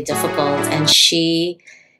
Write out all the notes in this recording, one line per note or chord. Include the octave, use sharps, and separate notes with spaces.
A2 F#3 F#4 G#4
A2 F#3 D4 E4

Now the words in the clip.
difficult. And she